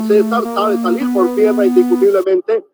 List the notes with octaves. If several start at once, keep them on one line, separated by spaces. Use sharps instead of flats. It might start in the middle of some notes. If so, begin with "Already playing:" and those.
Already playing: A3
A#3
B3